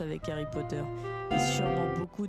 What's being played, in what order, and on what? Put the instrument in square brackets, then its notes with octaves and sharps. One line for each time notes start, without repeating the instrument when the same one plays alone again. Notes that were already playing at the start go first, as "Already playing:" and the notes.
[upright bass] A#2 [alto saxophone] D#5
[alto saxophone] F4
F4
G4
[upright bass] C#3 [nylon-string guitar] B3 C4 F4 [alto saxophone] F5
[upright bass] F#2 C3 [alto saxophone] G4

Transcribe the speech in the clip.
avec Harry Potter et sûrement beaucoup